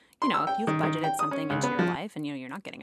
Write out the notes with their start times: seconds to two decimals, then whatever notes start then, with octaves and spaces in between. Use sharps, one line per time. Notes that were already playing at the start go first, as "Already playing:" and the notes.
0.22 C6
0.34 E6
0.47 G5
0.67 D#3
0.83 D#3
1.04 G5
1.19 D#6
1.31 C#4
1.50 C#2
1.63 B3
1.79 F3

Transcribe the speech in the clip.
you know, if you've budgeted something into your life and you know you're not getting